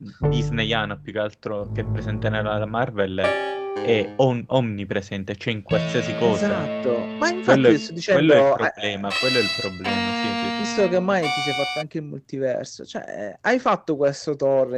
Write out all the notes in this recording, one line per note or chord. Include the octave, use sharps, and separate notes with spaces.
G1 D3 A4
G#1 A2
C#4 G4 D5
G#2
E3 A3 C#5 D#5
E5
A#3
F#5 D6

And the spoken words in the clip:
disneyana più che altro che è presente nella Marvel è on- omnipresente, cioè in qualsiasi cosa. Esatto, ma infatti Quello è, sto quello è dicendo, il eh, problema, quello è il problema, sì, sì, sì. visto che ormai ti sei fatto anche il multiverso, cioè, eh, hai fatto questo Thor